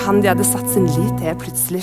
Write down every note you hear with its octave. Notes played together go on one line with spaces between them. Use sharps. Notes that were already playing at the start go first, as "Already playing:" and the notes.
Already playing: A1 A2 B3
B3
B1 B2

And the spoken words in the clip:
han de hadde satt sin lit til, er plutselig